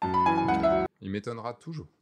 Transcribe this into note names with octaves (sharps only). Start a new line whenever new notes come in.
F#2 A5
B5
E3 G#5
G#5
C#2 F#5
E5
F#3